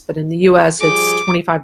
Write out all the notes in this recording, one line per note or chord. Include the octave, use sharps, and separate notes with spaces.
F3 G3 G#4 D6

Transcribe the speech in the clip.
But in the US, it's 25